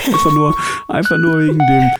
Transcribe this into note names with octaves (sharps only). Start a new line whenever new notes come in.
C#6
F#6
F#5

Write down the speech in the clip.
einfach nur, einfach nur wegen dem.